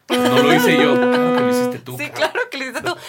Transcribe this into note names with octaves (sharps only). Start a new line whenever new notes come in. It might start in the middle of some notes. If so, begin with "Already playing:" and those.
B3